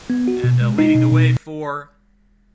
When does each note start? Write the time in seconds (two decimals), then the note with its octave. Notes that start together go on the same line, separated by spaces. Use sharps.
0.10 B3
0.28 F#4
0.44 B2
0.61 G#3
0.79 D#4
0.95 B2
1.12 B2